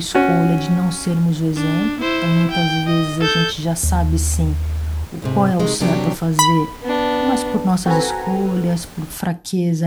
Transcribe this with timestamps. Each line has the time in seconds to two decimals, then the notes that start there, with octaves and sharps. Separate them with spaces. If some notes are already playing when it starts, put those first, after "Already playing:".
0.14 C#4 F#4
1.56 D4
2.01 E4 C5
2.51 G5
2.87 D#5
3.21 A4 G6
3.83 D#2
5.22 D2 G#2 C3
5.60 C3 D#3 G#3
5.80 C3 F#3 A#3 D4 G4
6.39 B5
6.83 B3 D4
7.86 C4 F#4 A4 B4 G#5 A#5